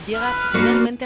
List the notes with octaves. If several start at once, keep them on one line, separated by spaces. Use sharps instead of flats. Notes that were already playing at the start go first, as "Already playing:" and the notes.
B4 F6
A#3 D4 F#4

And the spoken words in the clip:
llega finalmente